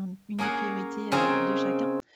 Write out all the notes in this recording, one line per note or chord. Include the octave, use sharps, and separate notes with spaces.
A#3 C#4 G#4 A#4 F#5
C#3 C4 D#4 G#4 A#4